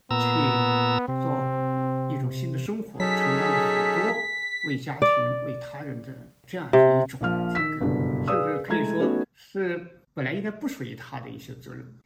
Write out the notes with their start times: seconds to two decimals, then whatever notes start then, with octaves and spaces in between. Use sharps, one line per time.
0.11 A#2 B3 A#5 E6
1.08 C3 C4
3.00 F#3 C#4 D#4 G#4 A4 B6
5.02 D5
6.73 C3
7.21 A#1 A#2 F3 F6
7.55 D#3 E6 B6
7.81 F#1 G2 B2 D3
8.28 G#4 B4 D5 F5 D#6 E6
8.68 G#3 A3 E4 A#5 G#6
8.99 A3 B3 C#4 D#4 F#4